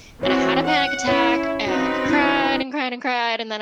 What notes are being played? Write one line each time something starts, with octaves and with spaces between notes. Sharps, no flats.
E3 C4 F#4 C#5
F#5
C#4 E4 C#5
C4 D#4 F#4 B4
D4 E4